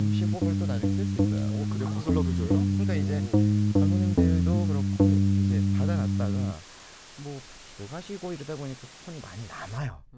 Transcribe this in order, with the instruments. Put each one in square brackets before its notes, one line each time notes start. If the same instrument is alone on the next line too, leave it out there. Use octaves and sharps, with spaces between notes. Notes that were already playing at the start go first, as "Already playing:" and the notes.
Already playing: [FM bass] G#2
G2
G2
G2
G#2
F2
G2
G#2
G2
F2
G#2
G2
G2